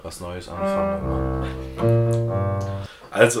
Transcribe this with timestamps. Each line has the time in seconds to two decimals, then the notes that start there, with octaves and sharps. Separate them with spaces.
0.55 G3
1.02 C2
1.77 A#2
2.28 G2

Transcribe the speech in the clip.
was Neues anfangen, Mann. Also.